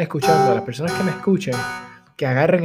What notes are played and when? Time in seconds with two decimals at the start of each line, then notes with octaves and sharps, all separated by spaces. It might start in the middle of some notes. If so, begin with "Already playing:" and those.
0.22 C3 G3 C4 F#4 C5
0.88 F#3 B3 F#4
1.53 F#3 B3 F#4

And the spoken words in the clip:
escuchando, las personas que me escuchen, que agarren